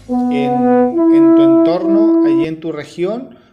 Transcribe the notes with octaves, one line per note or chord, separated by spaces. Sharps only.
B3
E4
E4